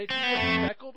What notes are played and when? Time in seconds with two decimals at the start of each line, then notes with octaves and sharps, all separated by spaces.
0.10 C4
0.23 B3
0.35 F2 A3